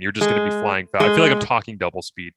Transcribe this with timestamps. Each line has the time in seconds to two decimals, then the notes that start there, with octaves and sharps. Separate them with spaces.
0.21 G#3
1.00 G#3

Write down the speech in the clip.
You're just going to be flying fast. I feel like I'm talking double speed.